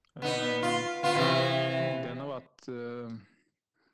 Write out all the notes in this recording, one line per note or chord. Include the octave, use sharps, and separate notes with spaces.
B3 D#4
F4
B3 F4
C3 E3